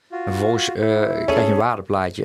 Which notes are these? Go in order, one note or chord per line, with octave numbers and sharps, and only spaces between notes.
F4 F#4
E4
C#4 G#4 A4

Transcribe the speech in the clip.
En vervolgens krijg je een waardeplaatje.